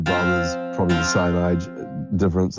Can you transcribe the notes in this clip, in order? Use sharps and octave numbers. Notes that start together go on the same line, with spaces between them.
F3 C4 F4
F3 C4 F4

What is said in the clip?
brothers, probably the same age difference.